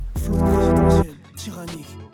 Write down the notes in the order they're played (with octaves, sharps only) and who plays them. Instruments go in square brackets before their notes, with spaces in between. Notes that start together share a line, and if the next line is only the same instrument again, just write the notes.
[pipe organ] E2 E3 G3